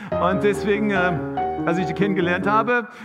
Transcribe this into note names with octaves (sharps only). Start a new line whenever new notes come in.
F2 D#5
C#3
D#2
C#3
D#2 F5
C#3
D#2 F#5
D#3
D#2
D#3
F#2
C#3